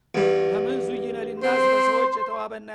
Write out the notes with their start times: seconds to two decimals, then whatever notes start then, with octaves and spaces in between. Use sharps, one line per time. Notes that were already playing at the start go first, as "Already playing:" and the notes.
0.15 E2 G2
1.43 C4 C5 C6